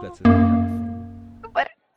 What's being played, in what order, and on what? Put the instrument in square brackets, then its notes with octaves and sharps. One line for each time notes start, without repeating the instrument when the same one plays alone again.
[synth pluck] F#2 A#3